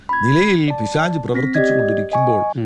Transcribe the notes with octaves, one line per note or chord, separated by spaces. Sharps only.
B5 G#6
D5 A5
C4 A#6 B6
G4 D5 D#5 G#6
D#5 G#5 C#6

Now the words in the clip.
നിലയിൽ പിശാജ് പ്രവർത്തിച്ചു കൊണ്ടിരിക്കുമ്പോൾ